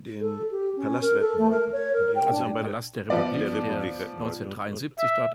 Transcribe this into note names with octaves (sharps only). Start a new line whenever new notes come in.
A4
G4
C#4
A#4
A4
A3
A#4
C#5
A#4
G5
D4
F3 B3 D5
E5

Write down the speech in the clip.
den Palast retten wollten. Und die also den Palast der Republik, der, Republik der 1973 dort